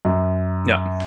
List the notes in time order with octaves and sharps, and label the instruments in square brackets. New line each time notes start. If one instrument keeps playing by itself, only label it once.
[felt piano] F#2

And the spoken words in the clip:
Ja,